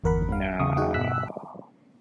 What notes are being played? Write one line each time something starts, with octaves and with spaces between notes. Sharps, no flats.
G1 E2 A#4 F#5 B5
F5
E2 C#3 C#6 D#6
D#4 F#4 G#4 F#5 G5
G2 B2 E6 F#6 B6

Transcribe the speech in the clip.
а,